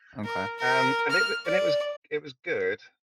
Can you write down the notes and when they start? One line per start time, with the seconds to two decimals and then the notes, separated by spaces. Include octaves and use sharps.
0.25 A#4
0.59 A#4
1.11 F6
1.46 D5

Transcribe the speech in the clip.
Okay. And and it and it was it was good,